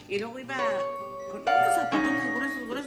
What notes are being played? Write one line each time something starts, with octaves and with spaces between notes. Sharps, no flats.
C#5
D5 F5 F#5
C#4 D#4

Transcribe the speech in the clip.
y luego iba con unos zapatotes gruesos, gruesos,